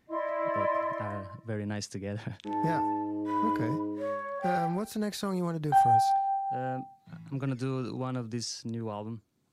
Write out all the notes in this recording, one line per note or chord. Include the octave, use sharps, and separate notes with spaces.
E4 D5 D#5 C6
G#2 A5
B5
C#5
G5
G5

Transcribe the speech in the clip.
that are very nice together. Yeah. Okay. Um, what's the next song you want to do for us? Um, I'm gonna do one of this new album.